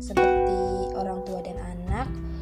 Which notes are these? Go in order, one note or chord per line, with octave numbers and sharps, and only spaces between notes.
F#4 B4 G5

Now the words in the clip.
seperti orang tua dan anak,